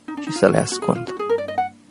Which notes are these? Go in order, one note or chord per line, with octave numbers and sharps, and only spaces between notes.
D#4
D4
D#4
F4
F#4
F#4
G#4
F4
F#4
G#4
A#4
D5
D#5
F#5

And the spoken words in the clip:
și să le ascundă.